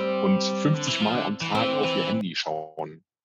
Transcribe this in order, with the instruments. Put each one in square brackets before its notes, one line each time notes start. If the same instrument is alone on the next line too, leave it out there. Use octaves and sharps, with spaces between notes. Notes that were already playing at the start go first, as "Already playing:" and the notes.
Already playing: [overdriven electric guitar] G3 [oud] C4
[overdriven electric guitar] D3
E3
F3
D3
E3
[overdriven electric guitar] E3 [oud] C4
[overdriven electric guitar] D3
E3